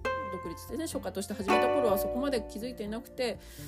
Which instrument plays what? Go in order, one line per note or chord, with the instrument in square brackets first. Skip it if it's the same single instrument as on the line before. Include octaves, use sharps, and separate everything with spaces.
[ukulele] C5
D4 F#4 B4 D5